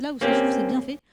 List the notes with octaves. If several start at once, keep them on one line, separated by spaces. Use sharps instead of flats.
A#3 C4 C#4 G4